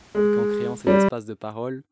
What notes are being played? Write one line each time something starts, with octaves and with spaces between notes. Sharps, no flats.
G#3
G3